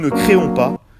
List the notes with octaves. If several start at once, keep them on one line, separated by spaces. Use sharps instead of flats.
F#3 A#3 D4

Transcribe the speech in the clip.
ne créons pas,